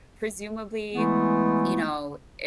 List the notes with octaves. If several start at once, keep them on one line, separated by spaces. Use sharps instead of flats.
E3 G#3 A3 B3 E4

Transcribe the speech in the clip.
Presumably you know